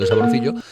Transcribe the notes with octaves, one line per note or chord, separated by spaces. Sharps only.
A#4
A4
A#3